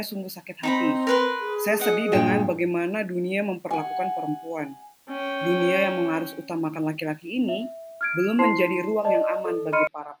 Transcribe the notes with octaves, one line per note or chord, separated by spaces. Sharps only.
C4 D#4 A#5 B5
A#4 B4 C6
G#4
D#5 F#5
G2 A#2 G5
F#5 G#5
C#4 G5
E5
F6 G#6 D7
E4 C5 A5 C6 C7
D5 D#5 A5
A4
D#5 B5 C6 F6 C#7 D#7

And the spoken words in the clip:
sungguh sakit hati. Saya sedih dengan bagaimana dunia memperlakukan perempuan. Dunia yang mengharus utamakan laki-laki ini belum menjadi ruang yang aman bagi para